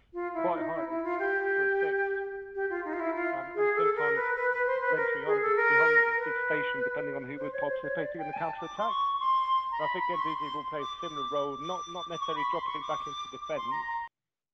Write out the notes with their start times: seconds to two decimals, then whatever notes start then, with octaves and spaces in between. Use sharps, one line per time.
0.13 F4
0.33 E4
0.53 D#4
0.73 E4
0.89 E4
1.03 F4
1.18 G4
2.54 G4
2.70 F4
2.84 D#4
2.93 F4
2.99 E4
3.15 F4
3.55 G#4
3.75 A4
3.96 A#4
4.15 B4
4.35 B4
4.51 B4
4.66 C5
4.81 B4
4.96 A#4
5.26 G#4
5.41 A4
5.56 A#4
6.17 B4
7.37 C5
7.52 C#5
7.67 C5
7.83 C#5
7.98 D5
8.18 G5
8.33 G#5
8.37 A5
8.58 D6
8.78 C6
8.88 C#6
9.19 C6
9.71 A#5
9.79 B5
9.99 B5
10.13 C#6
10.19 C6
10.39 C6
10.79 D6
10.99 D6
11.60 D6
12.09 D6
12.20 C#6
12.35 B5
12.50 C6
12.65 C#6
12.81 D6
13.41 D6
13.56 C6
13.70 A#5
13.86 A#5